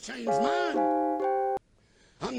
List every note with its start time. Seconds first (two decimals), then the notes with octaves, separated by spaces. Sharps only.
0.27 G#4 C#5 F5 G#5
0.74 D#4 G4 C5 F5 G#5
1.20 G4 C5 G5